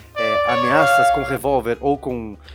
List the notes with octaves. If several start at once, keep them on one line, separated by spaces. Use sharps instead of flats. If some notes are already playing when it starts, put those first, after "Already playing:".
D5
C#5
F5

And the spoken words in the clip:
é, ameaças com revólver ou com